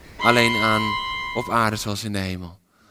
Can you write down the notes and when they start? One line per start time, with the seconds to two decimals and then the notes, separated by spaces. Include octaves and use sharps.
0.19 B5 C6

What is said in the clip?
Alleen aan op aarde zoals in de hemel.